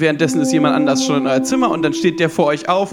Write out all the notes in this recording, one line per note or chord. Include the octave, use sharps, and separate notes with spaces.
C4
E4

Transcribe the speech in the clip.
währenddessen ist jemand anders schon in euer Zimmer und dann steht der vor euch auf